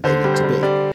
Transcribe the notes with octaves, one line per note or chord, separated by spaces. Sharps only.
D3 C5
G3
C5
G3
G3 D5